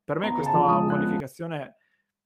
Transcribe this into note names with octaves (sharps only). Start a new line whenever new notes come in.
B3 A#5
C#3
A5
F3
G#3 D#6
C#3
F#6
B3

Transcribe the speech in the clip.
Per me questa qualificazione